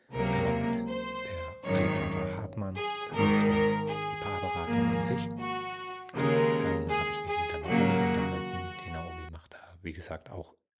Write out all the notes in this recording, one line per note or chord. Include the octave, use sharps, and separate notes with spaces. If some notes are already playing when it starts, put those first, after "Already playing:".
C#2 C3 F#3 A#3 A#4
C5
G#1 F#2 D#3 C#5
G#4
G#1 G#2 D#3 A#4
A#4
G#4
G#1 G#2 F3 A#3
F#4
D#2 C#3 G#3 A#4
G#4
G#4
D#2 C#3 F#3 A#3 F#4